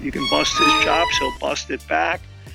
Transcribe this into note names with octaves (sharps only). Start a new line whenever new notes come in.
C#6
D#4 A4 D#6
B5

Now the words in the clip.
You can bust his chops. He'll bust it back.